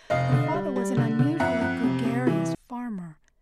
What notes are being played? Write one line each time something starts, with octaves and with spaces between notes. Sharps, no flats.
F1 D#5 F5
D3
G3
G3
D3
D3
F2 E5 F#5
F2
C3
C3
E3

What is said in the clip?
Her father was an unusually gregarious farmer.